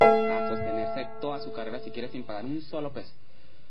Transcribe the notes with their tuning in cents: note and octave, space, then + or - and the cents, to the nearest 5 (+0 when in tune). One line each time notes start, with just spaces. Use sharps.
A3 +0 E5 +40 G#5 -30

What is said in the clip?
a sostenerse toda su carrera si quiere sin pagar un solo peso.